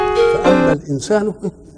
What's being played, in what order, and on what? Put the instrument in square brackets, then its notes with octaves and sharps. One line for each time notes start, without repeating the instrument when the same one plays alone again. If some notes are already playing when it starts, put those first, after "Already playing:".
Already playing: [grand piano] F#4 G#4
[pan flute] A#4
[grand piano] C4 D4 [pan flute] C5